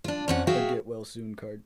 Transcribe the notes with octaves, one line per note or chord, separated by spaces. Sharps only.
D4 F4
F2 C#4 F#5
F#4 G#4 E5 F5 G5